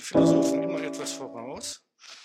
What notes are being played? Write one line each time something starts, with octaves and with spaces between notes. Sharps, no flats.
E3 C#4 G4 D5